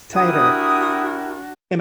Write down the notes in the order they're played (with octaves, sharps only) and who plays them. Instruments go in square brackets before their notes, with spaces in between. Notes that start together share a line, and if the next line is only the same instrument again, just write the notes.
[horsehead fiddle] D4 F#4 [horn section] E4 G4 A#4 [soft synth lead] D#6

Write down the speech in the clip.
tighter. Am